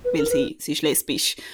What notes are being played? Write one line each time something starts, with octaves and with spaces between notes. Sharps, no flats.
B4
A#4
B4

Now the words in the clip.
weil sie, sie ist lesbisch.